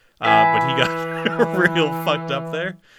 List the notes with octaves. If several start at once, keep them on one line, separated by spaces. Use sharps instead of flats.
E3 B4 E5 G#5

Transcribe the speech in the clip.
Uh, but he got real fucked up there.